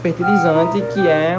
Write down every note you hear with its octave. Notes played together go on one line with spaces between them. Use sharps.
F#5 G5 D#6 F6
E4 E5 A#5 D#6
A#4 D5
G4 G5 G6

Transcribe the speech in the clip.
fertilizante, que é